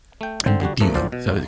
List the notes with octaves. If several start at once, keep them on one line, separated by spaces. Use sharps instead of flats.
A3 G5
D3 C4 C5
D3 G3 F#4
E2 G2 F3 A3 A#3
B1 A2 F3 C5 D5
B2